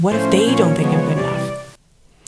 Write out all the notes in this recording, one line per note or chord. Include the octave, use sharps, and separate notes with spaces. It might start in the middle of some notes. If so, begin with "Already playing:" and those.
A2 F3 A3 C#4 C5
A#2 F3 A#3 C#4 C#5
C#3 F3 G#3 B3
C3 E3 G3 D5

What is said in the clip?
What if they don't think I'm good enough?